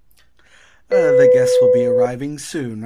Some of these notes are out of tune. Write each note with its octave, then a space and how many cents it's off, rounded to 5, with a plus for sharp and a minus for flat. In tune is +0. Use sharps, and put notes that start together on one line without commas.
B4 +25